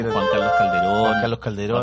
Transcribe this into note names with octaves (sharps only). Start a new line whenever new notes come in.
A4
C5
D5
F5
F5
F5
F5
F5
G5